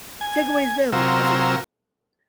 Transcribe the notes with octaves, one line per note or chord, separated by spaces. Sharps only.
G#5
C3 F#3 F4 A#4 E6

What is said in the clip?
Take away his family. That's it.